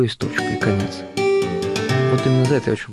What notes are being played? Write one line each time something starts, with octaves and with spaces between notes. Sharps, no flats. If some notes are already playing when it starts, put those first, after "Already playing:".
D2
F#4
G3
F#2
G4
F2
G2
A3
C3
E4
A#5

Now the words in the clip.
есть точка и конец. Вот именно за это я очень